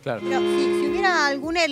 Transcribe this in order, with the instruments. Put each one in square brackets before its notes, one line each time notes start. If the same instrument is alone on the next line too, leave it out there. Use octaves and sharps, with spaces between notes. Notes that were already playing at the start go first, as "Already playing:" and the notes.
[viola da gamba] G#3 F4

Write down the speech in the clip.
Pero si, si, hubiera algún